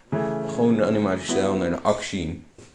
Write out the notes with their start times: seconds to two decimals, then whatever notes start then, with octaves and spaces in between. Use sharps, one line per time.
0.12 C#3 E3 A3
1.28 F#3 B3 E4